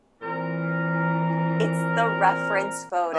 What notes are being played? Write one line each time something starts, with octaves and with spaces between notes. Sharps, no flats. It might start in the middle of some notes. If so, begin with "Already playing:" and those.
A#2 E3 C4 A#4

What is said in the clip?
It's the reference photo.